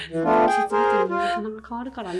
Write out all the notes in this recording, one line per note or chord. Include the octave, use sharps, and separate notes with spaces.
E3
A3 B3 D4 F4
G#4 G5
G#4 A#4 C5
F4